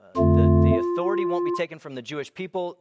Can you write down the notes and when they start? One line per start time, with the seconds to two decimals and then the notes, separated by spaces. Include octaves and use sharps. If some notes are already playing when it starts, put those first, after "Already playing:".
0.17 F2 D3 A3 F4